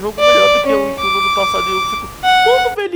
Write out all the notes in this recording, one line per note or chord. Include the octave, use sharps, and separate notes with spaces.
D5
C#4
D6
F#5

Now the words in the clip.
jogo melhor do que a Week 1 no ano passado. E eu fico, mano, velho,